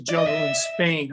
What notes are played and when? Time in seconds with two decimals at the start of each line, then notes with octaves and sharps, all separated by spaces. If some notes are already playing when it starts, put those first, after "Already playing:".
0.09 D5
0.18 D#5
0.27 E5